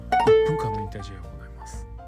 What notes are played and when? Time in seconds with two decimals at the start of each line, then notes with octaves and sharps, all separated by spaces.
0.12 F#5
0.20 A#5
0.27 A4